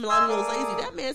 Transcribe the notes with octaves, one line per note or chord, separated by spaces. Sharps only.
D#5 E5 G#5 C6 E6 F6
A3 G#4 A#4 D5 F5 D#6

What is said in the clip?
millennials lazy. That man